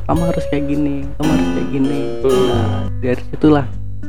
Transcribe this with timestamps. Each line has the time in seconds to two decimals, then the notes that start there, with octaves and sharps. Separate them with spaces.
0.16 C#5
1.23 F2 B2 C4 B4 D5 G#5
1.84 A#2
2.29 G3 B3 C#4 G#4 C#5 D#5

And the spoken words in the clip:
Kamu harus kayak gini, kamu harus kayak gini. Mm. Nah dari situlah.